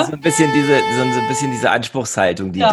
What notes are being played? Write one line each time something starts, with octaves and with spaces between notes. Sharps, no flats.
A4 A5